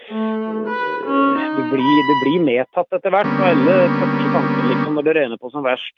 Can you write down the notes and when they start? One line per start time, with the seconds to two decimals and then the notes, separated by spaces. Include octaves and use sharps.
0.10 A3
0.67 B4
1.06 C#4
1.38 D#4
1.81 B5
3.24 D3 G3 A#3 B3 C#4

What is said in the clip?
øh, du blir, du blir, medtatt etter hvert, og alle toucher tanken liksom når det regner på som verst.